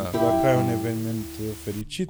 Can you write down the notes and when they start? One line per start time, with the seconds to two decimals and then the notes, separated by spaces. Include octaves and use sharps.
0.13 E4 G4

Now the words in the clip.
adică dacă cum- ai un eveniment uh, fericit,